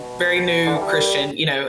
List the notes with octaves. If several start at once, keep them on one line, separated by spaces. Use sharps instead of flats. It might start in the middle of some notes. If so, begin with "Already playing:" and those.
Already playing: B2
D3
E3
G3